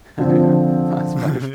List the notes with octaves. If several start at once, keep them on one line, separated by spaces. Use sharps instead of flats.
D3 F3 C4